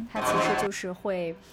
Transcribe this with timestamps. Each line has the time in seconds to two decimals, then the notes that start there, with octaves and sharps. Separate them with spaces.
0.16 G#2
0.21 B2
0.27 G2
0.32 E2
0.38 B2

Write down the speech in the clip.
它其实就是会